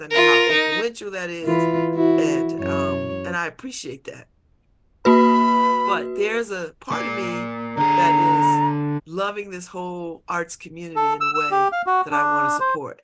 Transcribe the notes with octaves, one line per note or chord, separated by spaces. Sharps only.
F4 A#4
D#4
E3 F4 B4
E4 F#4
F#2 C#5
A#3 F#4 B4 B5
A#3 D5
D3 G#4 A#5
A4
E6
E6
G4
F5
F#4
D4
C5